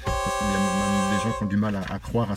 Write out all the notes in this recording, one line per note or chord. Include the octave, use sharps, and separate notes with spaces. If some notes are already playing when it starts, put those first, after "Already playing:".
G4 C5 C#5